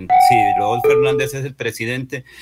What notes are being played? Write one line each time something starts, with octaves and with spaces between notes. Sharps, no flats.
F#5 G5
A4